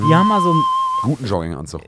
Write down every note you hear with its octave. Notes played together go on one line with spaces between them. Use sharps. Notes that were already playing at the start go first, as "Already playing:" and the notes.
C6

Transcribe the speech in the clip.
Mhm. Die haben mal so ein. Guten Jogginganzug.